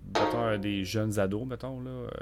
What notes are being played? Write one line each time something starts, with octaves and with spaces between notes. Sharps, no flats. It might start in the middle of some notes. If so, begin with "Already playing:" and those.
F3 F#3 D#4